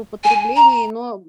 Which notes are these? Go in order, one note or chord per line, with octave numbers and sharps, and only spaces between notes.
G#5
A#5